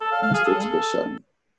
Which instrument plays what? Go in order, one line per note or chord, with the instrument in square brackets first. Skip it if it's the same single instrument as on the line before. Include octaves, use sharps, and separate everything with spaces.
[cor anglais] A4
F5
F5
G#4
A4